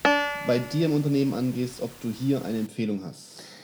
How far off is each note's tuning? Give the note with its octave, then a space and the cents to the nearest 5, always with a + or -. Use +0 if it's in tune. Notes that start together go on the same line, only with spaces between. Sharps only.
D4 -25